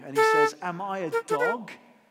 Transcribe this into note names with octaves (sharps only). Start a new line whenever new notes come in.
A4
A#4
A4
B4
A#4